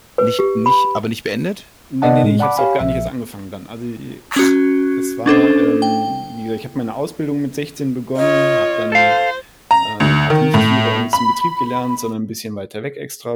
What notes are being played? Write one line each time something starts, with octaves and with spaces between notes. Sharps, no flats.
B4
G4
B5
C3 B3 D5 D#5 F#5 A5
A2 G#3
D5 F#5 A5 B5 D6
G4 C#5 F5 G#5 B5
A#1 E5
C#4 F#4
C#4 D4 A4 C5
G5
F4 C#5 D#5
A4 C5 F5
A#5
D2
D#3
A2
B5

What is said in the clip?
Nicht, nicht, aber nicht beendet? Nee, nee, nee, ich habe es auch gar nicht erst angefangen dann. Also das war, ähm, wie gesagt, ich habe meine Ausbildung mit 16 begonnen, habe dann äh, auch nicht hier bei uns im Betrieb gelernt, sondern ein bisschen weiter weg extra,